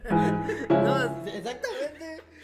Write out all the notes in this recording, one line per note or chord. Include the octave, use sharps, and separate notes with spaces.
G#2 E3 G#3
C#3 F3 G#3 C#4 E4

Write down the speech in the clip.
No, exactamente.